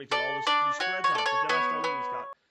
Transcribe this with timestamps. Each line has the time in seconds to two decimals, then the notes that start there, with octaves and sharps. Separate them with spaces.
0.11 A4 D5
0.47 D4 D5
0.80 F#4 C#5
1.04 C#5
1.15 A4 D5
1.26 C#5
1.49 B3 C#5
1.84 B3